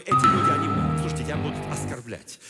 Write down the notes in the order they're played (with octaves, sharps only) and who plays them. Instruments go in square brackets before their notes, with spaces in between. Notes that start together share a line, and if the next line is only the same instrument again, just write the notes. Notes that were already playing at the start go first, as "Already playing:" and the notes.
[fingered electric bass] C3 [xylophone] D#6
[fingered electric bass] G#2 C#3 G3 [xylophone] E6
[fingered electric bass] D#2
G1